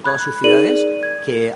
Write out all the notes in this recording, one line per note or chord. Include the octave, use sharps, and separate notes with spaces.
B5 F#6 G#6
D#4 G#4 A#4 D5 D#7 F#7
G#6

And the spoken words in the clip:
todas sus ciudades que